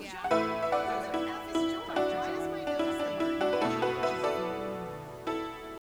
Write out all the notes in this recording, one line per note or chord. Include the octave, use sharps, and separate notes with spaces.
F#5
A2 E3 A3 B4 E5
E5
D5 F#5
E4
E4
D4 F#4
D4
E4
D4
E4
D4 F#4
B4
B2 A3 E4 A4
F#4 B4
B4 E5
A4 D5
E4 A4